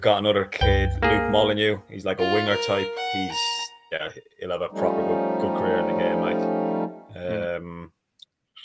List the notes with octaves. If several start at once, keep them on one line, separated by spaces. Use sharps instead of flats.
C2 F#2 B4 G5
A#3 G#4
F4
A#4
F#5
A#5
F3 G3 A3 C#4 D#4